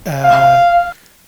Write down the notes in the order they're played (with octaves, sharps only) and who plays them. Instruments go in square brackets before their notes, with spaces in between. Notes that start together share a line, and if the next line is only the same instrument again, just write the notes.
[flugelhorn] F5